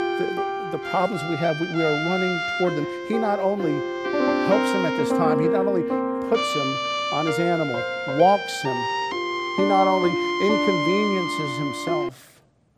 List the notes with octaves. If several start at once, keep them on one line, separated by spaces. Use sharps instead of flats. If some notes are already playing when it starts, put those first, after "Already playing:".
Already playing: F4 G4 G5
G4
F5
F5
G5
F5
F4 C5
G4
F4 C5
F4 G4
D4
C4
D4
C4 A#4
A#3
C4
A#3
A#3
C4
D5
A#4 F5
C5
C5
A#4 G5
G4 A#5
F4 C6
D4
F4
D4
F4